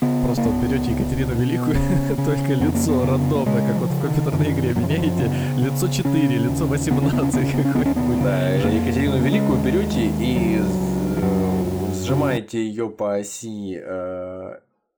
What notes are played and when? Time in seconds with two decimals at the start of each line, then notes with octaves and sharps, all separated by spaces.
0.02 C#3 B3
0.37 A#3
0.45 C#2 B3
0.89 C#2
1.31 B2
1.75 C#3
2.18 C#3
2.60 F2 B3
2.75 A#3
2.89 B3
3.03 C#3
3.35 A#3
3.46 C#3 G#3
3.76 F3
3.90 C#3
4.04 D#3
4.32 F#2 D#3
4.75 F#2 F#3
4.83 F3
4.90 D#3
4.97 F3
5.19 C#3 B3
5.62 C#3
6.05 C#3 C#4
6.48 D#2
6.91 C#3 B3
7.02 C#4
7.13 B3
7.22 C#4
7.33 C#3 B3
7.44 C#4
7.54 B3
7.65 C#4
7.75 D#2 B3
7.85 C#4
7.96 B3
8.21 C#3
8.63 F2 A#3
9.07 C#3 G#3
9.19 A#3
9.32 G#3
9.49 D#2
9.93 D#2
10.35 C#2 F#3
10.79 C#2
11.17 F3
11.22 F#2 F#3
11.65 F#2
12.09 C#3